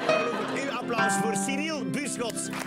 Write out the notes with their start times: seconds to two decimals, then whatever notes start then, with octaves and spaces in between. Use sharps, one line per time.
0.09 D#5
0.98 G3